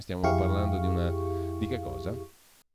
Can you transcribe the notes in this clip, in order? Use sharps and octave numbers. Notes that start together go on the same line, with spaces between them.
F2 E4 G4 G#4 F5 C#6